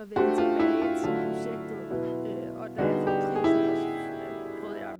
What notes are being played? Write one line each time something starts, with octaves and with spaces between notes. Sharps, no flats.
A3 D4 F#4 G4 C5
F4
E4
F4
D3 F#3 A3 F4
B2 F#3 B3 E4
D3 G3 B3 D#4 F#4 G#4
G4
G#4
E4